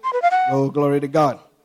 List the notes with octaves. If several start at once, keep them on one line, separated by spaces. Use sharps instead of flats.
C6
B4
F5
F#5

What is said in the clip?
Oh, glory to God.